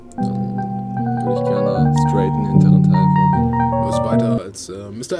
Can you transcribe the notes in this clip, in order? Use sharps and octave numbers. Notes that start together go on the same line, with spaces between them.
B2 G3 B3 G5
G5
B2 A#3 G5
F#5
G5
B4
C#5
B4
C#5
D5
D2 D3 A#3 F#5
G5
A#5
G5
F#2 D3 F#3
A#5
A#5
E2 B2 A#3 G5
A#5
G5
C#5
D5
B2 A#3 E5